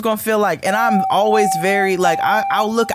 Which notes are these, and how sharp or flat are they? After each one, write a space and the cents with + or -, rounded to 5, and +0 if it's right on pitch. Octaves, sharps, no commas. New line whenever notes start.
G5 -40
G5 +10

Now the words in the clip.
gonna feel like. And I'm always very like I, I'll look